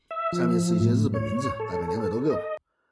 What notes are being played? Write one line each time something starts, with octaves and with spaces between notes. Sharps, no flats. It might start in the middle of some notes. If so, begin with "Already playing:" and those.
E5
F3
A2
C#5
A4
A4
D#5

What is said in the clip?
下面是一些日本名字，大概两百多个吧。